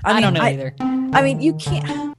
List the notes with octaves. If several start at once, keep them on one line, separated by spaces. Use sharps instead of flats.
C#3
C4
D#3
D3
D4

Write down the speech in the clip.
I, I, mean, don't know either. I mean, you can't.